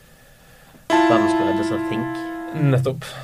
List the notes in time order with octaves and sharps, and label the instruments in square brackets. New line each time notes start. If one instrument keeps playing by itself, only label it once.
[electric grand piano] E4 F4 A5